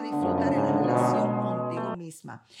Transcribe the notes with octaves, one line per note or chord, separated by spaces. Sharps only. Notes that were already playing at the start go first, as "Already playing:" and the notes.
Already playing: A3 B3 D4
D3
F#2 F3
C#3
G#2 C#3
D3
B2 F3
G#3
F#3
B2 G#3
A3